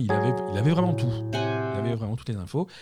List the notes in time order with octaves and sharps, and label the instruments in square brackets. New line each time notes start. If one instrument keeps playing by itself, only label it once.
[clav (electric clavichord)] F#3 G#4
[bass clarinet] A2
[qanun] C3 F#5 G#5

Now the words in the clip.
Il avait, il avait vraiment tout. Il y avait vraiment toutes les infos.